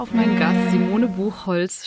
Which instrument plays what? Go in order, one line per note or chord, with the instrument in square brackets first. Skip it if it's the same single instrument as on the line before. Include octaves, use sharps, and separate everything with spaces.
[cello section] F#3 A#3